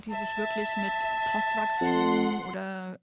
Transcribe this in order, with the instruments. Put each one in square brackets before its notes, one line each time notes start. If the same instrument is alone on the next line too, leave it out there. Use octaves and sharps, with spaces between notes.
[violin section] E5 [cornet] A5
[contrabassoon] F2 [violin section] F#5 C6